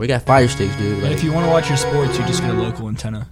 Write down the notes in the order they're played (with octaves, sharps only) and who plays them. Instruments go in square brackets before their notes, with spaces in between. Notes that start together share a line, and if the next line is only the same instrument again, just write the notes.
[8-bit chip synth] C#3 G#6 C#7
[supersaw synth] A#4 B4 F#5
F3 F#4